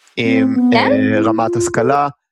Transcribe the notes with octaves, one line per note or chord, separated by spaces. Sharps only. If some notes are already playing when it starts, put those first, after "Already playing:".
C4
B3
C4
E4
F4
A4